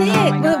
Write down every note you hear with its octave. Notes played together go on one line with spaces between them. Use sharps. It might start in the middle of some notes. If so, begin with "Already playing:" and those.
Already playing: G3
D3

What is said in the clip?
it? Oh well